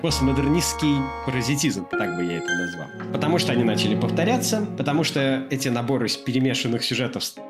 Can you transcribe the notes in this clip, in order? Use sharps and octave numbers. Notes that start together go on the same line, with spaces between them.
D2 A#3 C#6
F4
G6
A2 F3 F#3